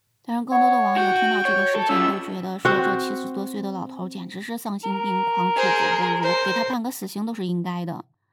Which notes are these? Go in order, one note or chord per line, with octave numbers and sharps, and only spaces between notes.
C#5 F#5
F#4 G5
C#5
A4
C#4 F4 E5 E6
C4 F#4
A#4
G#4 C5
C5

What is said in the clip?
但是，更多的网友听到这个事件，都觉得说这七十多岁的老头简直是丧心病狂，猪狗不如，给他判个死刑都是应该的。